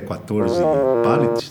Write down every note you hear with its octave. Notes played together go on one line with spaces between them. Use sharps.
A#2
F3
D#3
C#3
C3
A#2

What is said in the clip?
14 pallets,